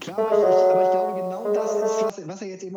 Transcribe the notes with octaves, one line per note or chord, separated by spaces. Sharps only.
A3
G#3
F#3
G#3
A3
G#3
A3